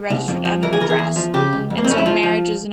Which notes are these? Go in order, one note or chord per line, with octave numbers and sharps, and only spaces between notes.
C2
F2
F3
E3 A#4
G#4
E3 A#4
G#4
E2
F3
C#3 G4
C#2
F2
A#3
C4
F2 C#4
E4
F3 F4
F3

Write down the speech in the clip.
registered at an address, and so marriage is an